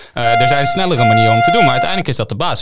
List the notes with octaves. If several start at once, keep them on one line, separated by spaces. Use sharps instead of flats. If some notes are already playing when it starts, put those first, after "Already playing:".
F5
F5